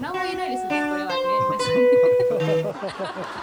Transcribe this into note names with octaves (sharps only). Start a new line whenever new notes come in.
F#4
D4
C5
B4
D#3